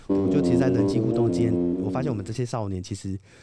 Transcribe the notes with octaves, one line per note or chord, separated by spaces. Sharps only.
G2
F#2
F2
F#2
G2
A2
A#2
F2
F2
F#2
E2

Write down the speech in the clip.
我觉得，其实，在人际互动的经验，我发现我们这些少年其实